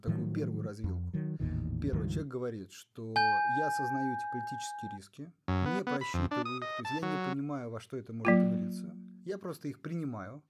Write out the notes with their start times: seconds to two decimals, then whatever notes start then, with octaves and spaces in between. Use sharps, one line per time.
0.07 A2 D#3 F3 F#3
0.84 F2
1.14 D#3 F#3
1.40 A1 E2 A#2 D#3
1.93 C#2 G2 D#3 F3
3.16 G#5 G6
5.48 F#2
5.66 B3
5.87 B3
6.01 B5
6.14 F2
6.31 D4
6.45 D#6
6.62 D#5
6.85 A5
7.03 F#3
8.25 F#3 A#3 F4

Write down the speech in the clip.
такую первую развилку. Первый человек говорит, что я осознаю эти политические риски, не просчитываю их, то есть я не понимаю, во что это может вылиться. Я просто их принимаю,